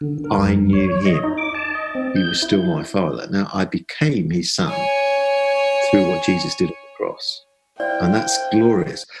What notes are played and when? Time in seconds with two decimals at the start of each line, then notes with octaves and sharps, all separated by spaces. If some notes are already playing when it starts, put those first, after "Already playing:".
0.01 D3
0.24 A#4
0.38 F#2
0.73 C#5
1.05 D#5
1.24 D#4
1.38 D6
1.54 A5
1.75 D#5
1.95 C4
2.16 G6
2.42 E4
4.67 C#5 G#5
7.80 E4 C5 D5 F5 G5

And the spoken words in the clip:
I knew him, he was still my father. Now I became his son through what Jesus did on the cross and that's glorious.